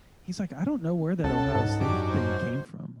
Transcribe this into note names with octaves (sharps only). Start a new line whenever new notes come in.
C#2 C#4 A4 F#5
G#2 D#4
F#2 D4 G4 D6
C5